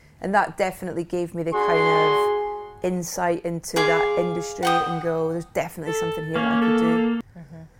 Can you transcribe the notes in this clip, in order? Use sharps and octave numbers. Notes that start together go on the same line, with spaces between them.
D4 F#4 G#4 C6
G#4 D5 F5 C6
F#5 G5 D#6
A4
A#3 C#4
A4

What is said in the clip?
And that definitely gave me the kind of insight into that industry and go, there's definitely something here that I could do. Mm-hmm.